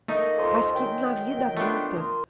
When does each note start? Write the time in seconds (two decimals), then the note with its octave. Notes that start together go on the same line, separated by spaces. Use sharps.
0.08 A3 A#3 D#4 D#5
0.37 F2 G#5 C6 D#6
0.75 D#3 F#3 G5
1.57 A3 B3 D4 F4
1.96 A#4 C6 D#6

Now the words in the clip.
mas que na vida adulta